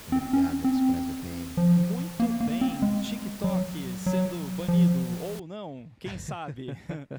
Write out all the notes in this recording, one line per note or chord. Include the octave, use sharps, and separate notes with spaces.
C4
C#4
C4
F3
A#3
A#3
C4
G#3
F#3
F#3
F3